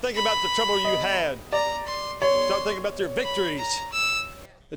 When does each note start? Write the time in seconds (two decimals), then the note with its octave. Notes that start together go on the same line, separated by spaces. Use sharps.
0.15 B5
0.85 D#5
1.52 D5 A#5
1.87 C6
2.21 C#5 C6
3.24 B5
3.59 A#5
3.93 E6